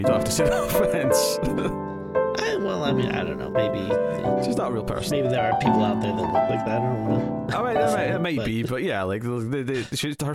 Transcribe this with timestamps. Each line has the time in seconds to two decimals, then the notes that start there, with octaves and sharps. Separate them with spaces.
0.04 G1 F#2 E3 A3 C5 E5
0.39 B4 D5
0.74 B4 D5
1.03 D5
1.10 A4 C5
1.45 E2 D3 G3
2.15 A4 C5
2.85 D2 C3 G3
3.55 C5 E5
3.90 B4 D5
4.24 C2 B2 G3 B3 D4 D5 F#5
5.11 D5
5.25 E5
5.38 F#5
5.52 G5
5.65 A1 A2 F#3 F#5 A5
6.24 A5
6.35 E5 G5
7.05 D2 C3 E3 B3 D4
7.75 D5 F#5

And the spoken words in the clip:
You don't have to say no offense. I, well, I mean, I don't know. Maybe you know, She's not a real person. maybe there are people out there that look like that. I don't want to. I mean, it might, it might but- be, but yeah, like the, the, she, her